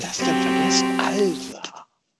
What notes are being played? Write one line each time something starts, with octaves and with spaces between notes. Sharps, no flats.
F#3 C4 G4